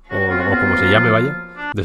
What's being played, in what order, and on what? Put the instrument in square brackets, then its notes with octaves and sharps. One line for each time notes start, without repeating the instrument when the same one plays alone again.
[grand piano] C#4 [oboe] F#4
[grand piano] C4 [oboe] F4
[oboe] F#4
[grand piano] B3
[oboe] F4
[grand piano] A#3
F#3
F3
[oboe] D4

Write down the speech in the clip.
o, o como se llame, vaya, de